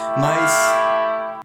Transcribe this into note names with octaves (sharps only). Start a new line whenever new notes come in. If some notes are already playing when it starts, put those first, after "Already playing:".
Already playing: A3 E4 G4
F5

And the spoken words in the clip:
mas